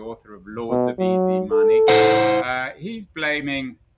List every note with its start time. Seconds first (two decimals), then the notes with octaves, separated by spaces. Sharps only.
0.70 B2
0.99 F#3
1.52 A4
1.88 E4 C5 F#5